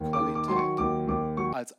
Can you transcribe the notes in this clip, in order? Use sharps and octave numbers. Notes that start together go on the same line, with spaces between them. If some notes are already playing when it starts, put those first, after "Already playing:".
Already playing: D#2
D6
D#3
D6
F#3 C6
C#6
D#2 D6
D#2 D6
F#3 C#6